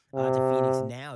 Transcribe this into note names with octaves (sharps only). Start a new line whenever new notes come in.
C3